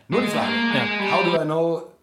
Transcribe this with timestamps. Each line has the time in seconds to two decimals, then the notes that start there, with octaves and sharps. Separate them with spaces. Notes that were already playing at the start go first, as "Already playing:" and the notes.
0.12 G#3
0.33 A3
0.42 A#3
0.70 G#3
0.99 G3